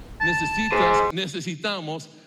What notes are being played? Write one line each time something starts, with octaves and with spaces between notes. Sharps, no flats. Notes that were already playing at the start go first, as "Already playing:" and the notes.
A5
G#4 C5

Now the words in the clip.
Necesitas, necesitamos